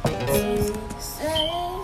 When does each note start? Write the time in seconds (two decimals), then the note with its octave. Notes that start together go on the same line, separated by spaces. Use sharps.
0.06 D#3
0.13 G3
0.20 B2
0.27 C#3
0.34 G#3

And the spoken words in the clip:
It's easy to say.